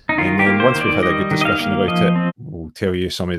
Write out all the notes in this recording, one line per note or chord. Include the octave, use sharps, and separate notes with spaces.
D#4
D#3 F4
G4
A#3
C5
D#3
D5
G3 D#5
D#3
D#5
F5
A#3
F3 D#5
C4